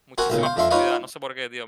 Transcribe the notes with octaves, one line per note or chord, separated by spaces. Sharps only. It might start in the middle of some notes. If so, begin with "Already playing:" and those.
C4 F#4 A#4 F#5 G#5
B1 A#2 C#3
C5 F5
F2 D4 E5 F5 C6
D#4 F4 B4 C#5 D#5 F5